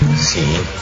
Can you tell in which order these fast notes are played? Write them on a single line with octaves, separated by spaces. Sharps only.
D3 A#3 D#3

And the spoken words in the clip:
Sim